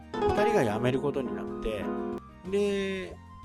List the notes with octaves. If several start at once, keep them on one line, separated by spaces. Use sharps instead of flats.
G#3 B3 F4 A4
G#4
F#4
G#4
G#3 B3 F4
G#3 B3 F4
G#3 B3 F4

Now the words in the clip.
2人が辞めることになって、で、